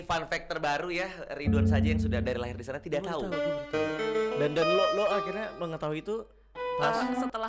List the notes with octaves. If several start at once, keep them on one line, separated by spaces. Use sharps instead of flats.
C#2 F#2 A3
D4
D#3
A3
A3
B3
D#5
G4
B4
B3 C4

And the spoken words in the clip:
fun fact terbaru ya. Ridwan saja yang sudah dari lahir di sana tidak Gua baru tahu. Gue baru tahu. Dan dan lo lo akhirnya mengetahui itu pas setelah